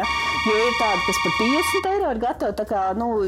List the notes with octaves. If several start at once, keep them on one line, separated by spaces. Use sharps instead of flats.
A#5 C#6 D6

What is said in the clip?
Ja? Jo ir tādi, kas par 50 eiro ir gatavi kā, nu,